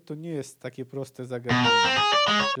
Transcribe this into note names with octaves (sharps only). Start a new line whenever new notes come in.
B2
A#4
C4
G#4
D5
G#3
C#5